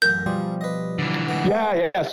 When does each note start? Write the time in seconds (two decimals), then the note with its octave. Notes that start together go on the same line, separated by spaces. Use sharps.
0.02 A1 F#2 A#4 G6
0.26 B2 F3 G3 G#4
0.61 B4 D#5
0.99 D3 E3
1.28 G#3 B3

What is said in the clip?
Ja, ja,